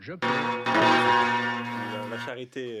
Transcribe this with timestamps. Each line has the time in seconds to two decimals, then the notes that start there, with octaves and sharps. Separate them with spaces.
0.22 A#2
0.66 A#2
0.74 G#2
0.82 A#2